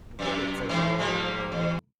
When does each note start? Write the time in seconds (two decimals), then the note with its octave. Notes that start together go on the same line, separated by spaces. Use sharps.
0.19 F#2 C3
0.69 G#2 E3
0.98 F3 G3 A#3
1.52 E2